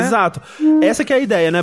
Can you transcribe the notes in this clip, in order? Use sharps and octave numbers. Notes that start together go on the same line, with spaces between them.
D#4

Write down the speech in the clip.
Exato. Essa que é a ideia, né?